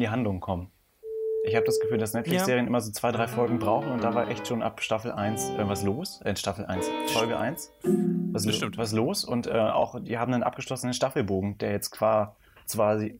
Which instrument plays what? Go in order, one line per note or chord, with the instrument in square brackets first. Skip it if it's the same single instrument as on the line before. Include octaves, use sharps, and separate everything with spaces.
[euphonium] A4
[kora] B2
A3
A2
C#4
A#4
G#2
D4
C#4
B4
[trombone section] F2 C3 G3 [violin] G4
[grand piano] B3 D4 [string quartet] D#4 [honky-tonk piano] A4 D5
[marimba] F3 G3 G#3 B3 F4 F#4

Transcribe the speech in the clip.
die Handlung kommen. Ich habe das Gefühl, dass Netflix-Serien immer so zwei, drei Folgen brauchen und da war echt schon ab Staffel 1 äh, was los. Äh, Staffel 1, Folge 1. Was, Das lo stimmt. was los und äh, auch die haben einen abgeschlossenen Staffelbogen, der jetzt qua, zwar,